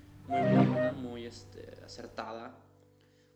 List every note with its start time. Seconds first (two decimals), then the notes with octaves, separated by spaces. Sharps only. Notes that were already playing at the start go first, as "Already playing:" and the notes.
0.30 C3 D#3 G3 F5
0.43 D#5
0.56 F5
0.75 D#5